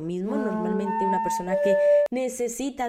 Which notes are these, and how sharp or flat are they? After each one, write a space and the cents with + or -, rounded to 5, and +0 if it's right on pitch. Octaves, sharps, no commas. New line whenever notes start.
A3 -40
A5 +45
D5 -10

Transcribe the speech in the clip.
mismo. Normalmente una persona que necesita